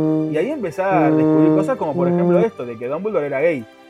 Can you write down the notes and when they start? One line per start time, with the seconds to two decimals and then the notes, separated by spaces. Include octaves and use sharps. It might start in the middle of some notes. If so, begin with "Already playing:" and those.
Already playing: D#3
0.92 D#3
1.96 F3